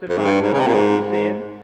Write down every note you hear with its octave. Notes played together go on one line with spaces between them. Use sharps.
F2
G#2
G2
G#2
C#3
C3
A#2
G#2
G#2